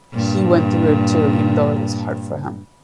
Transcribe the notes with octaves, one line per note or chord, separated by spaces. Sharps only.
G2 A#2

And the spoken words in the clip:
he went through it too, even though it was hard for him.